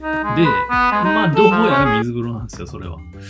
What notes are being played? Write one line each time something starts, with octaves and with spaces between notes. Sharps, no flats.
D#4
G#3
B4
B3
G#3
D#4
A4
F3
C#4
G#4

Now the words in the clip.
で、まあ、どうやら水風呂なんですよ、それは。